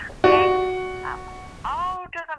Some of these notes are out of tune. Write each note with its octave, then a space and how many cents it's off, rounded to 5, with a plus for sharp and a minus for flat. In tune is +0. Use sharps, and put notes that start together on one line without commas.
F#4 +0 D5 +15